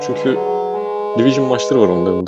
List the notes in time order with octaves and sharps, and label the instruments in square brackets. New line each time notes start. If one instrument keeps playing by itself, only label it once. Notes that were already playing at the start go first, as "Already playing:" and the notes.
Already playing: [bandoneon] D3 [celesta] B4 D#5
[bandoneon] G#3
G3
[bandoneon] F#3 [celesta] G#4
[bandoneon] G#3 [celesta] G#5
[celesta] D#5
B4
G#4